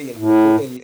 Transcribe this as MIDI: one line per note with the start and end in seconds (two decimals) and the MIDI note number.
0.17 0.56 45